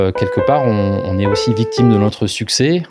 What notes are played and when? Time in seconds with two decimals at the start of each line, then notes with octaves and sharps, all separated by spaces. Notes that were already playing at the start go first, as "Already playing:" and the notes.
0.15 B4
0.39 C5
1.25 B4
1.32 A4
1.77 G4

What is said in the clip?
quelque part, on, est aussi victime de notre succès.